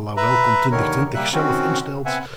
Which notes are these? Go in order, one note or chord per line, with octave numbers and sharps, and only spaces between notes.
B4 E5 A#5 B5
D#2 D3 D#3 A#4 C#5
G3 A#3 E5 F#6
D#3 C4 C#4 F#4
B3 C4 E5 F#5 G#5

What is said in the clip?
la welkom 2020 zelf instelt,